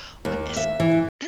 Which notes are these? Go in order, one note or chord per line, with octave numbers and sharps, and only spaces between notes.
D#2
E5
E3